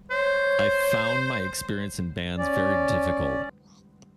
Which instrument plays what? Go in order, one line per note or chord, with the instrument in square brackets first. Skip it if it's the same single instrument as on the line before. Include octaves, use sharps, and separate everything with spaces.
[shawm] C5 [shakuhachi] C#5
[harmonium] C#4 D5